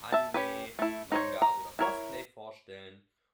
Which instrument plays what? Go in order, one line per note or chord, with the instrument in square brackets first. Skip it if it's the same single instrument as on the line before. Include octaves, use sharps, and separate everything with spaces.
[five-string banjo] E5 A5
C#4 G4 B4
A3 E4
D#4 C5 C#5
A#5
E4 A#4 C#5